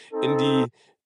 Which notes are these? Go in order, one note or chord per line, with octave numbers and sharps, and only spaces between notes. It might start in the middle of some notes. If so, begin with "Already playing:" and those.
C4 D#4 A4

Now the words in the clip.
in die